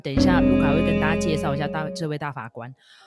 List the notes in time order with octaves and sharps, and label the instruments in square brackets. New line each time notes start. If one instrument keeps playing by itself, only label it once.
[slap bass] F1 [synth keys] F#3 C#5 [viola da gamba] G#3 [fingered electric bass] C4 D4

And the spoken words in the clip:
等一下，卢卡会跟大家介绍一下大这位大法官。